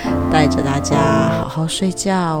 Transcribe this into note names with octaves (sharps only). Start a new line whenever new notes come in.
F2 D3 F3 C4
A2 E3 A3 E4 A#4